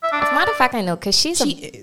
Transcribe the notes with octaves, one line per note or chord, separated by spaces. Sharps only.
E5
D4
D5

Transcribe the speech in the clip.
as a matter of fact, I know because she's she a is.